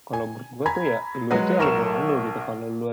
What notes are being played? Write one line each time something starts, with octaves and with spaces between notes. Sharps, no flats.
G#5
G#5 A#5 B5 G#6
F#3 G#3 F#4 G#4 B4
B1 A#4 C#6 E7